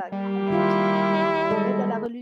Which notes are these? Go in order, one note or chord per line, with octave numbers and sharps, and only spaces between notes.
G3 A#3 G4
D#3 E4 F4 F5
G#3 A4 D#5